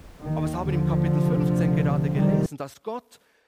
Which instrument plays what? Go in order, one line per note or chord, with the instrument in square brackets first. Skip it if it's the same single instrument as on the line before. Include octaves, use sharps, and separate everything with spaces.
[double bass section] D#2 D#3
D3 F3
D2 C3
F2 C3 D#3 G3